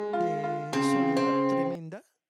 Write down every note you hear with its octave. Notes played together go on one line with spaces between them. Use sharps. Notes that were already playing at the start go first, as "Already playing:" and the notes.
Already playing: G#3
F4
F4
C#3 C4
C#3
C4
C#3